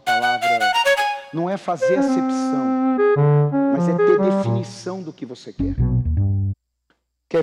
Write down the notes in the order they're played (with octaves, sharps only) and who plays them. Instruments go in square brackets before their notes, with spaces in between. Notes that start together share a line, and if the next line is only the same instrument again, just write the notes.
[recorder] F#5
F#5
F5
F#5
A#5
C#5
G#5
[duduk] C5
C#4
C4
G#4
D3
C#4
F3
G#4
G3
A#2
[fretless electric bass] F#1 C#4
A#1 B2 F#3
D#2
G2